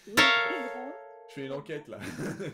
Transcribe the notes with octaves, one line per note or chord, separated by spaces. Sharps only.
A4 A#4 C#5 E5 F5